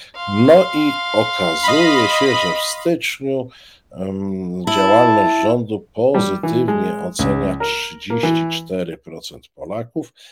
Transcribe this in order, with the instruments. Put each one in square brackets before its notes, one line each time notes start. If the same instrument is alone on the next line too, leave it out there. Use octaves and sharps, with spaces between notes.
[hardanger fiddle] F5 C6
[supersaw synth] D#5 B5
[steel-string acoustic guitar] E4 [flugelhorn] A5
[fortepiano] G3
E3
G#3
C#2
A#4
A#3
E3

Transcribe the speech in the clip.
No i okazuje się, że w styczniu działalność rządu pozytywnie ocenia 34% Polaków.